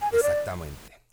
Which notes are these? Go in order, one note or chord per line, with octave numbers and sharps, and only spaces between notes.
G#5
A#4
D5